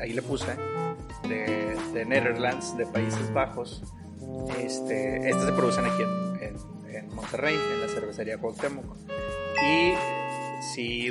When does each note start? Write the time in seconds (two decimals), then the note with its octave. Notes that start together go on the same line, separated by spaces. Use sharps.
0.19 B2
0.39 F#2
0.55 G2 A4
0.71 E3
1.24 B3
1.47 E4
2.15 A#2
2.52 F4
2.95 A2
4.19 C3
5.32 F#3 D5
7.44 G#4 E5
9.07 G#4 C#5
9.55 A5 B6 E7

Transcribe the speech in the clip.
ahí le puse, de, de Netherlands, de Países Bajos. Este, estas se producen aquí en, en, Monterrey, en la cervecería Cuauhtémoc. Y si